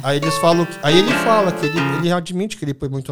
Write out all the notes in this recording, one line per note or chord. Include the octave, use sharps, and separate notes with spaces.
A4 C#5
G3
D#4 G#4
F3 G#3 A3 C#4 D4 C5
A4
C#3 F3 A#5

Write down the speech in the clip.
Aí eles falam que, aí ele fala que ele, ele admite que ele põe muito